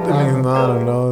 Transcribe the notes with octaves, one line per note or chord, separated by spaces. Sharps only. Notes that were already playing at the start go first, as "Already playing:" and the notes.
Already playing: F3 G3 D#4 G#4 B4 E5 A5
G3 A3 G#4 B4 D5 F#5 A#5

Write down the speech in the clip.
Ah, No, no.